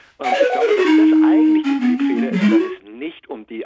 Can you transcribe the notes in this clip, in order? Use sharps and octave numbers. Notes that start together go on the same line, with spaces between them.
F#5
C#5
B4
F#5
A#4
G#4
F#4
D#4
C#4
B3
C#4
A#3
F#3
G#3
E4
F#4